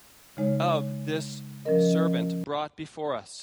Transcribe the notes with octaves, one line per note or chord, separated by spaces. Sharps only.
C#3 G#3 D#4 C#5
F3 C#4 A#4 D#5